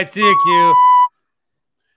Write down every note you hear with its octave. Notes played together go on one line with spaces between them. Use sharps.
C#6
B5